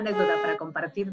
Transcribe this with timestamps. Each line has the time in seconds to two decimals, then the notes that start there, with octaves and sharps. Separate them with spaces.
0.13 G#4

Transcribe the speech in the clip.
anécdota para compartir